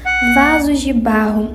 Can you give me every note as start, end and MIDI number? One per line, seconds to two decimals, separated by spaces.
0.06 0.58 78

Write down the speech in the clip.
vasos de barro.